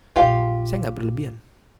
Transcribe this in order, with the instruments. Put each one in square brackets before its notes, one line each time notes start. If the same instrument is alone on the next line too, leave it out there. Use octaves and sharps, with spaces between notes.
[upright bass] A#1 F#2 [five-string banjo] F4 G4 F5